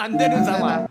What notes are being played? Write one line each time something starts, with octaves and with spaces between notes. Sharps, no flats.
D#3 F5
F#3 F#5
A#3 E5